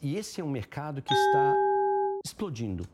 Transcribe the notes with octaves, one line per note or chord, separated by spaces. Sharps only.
G4 G#5